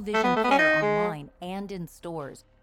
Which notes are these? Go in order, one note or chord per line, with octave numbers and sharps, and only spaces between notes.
A3
B3
A3
B3
C#4
D#4
G#3